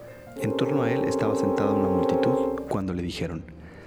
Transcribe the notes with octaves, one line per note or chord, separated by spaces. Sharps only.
C4 C#4 G4 A4 A#4 C5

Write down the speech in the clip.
En torno a él estaba sentada una multitud cuando le dijeron,